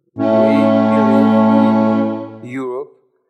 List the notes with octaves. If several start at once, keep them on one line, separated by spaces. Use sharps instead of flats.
A2 A3 C#4